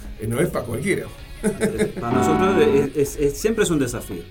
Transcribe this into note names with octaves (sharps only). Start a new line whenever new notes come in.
G2 A3 F#4 G4 E6